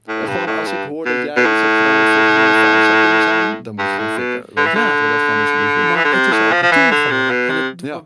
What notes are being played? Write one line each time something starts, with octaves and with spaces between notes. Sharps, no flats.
A2
G2
A2
G2
B2
B2
A2
G2
A2
B2
D3
E3
D3
E3
D3
C3
A2
F3
F3
E3
D3
C3
B2
C3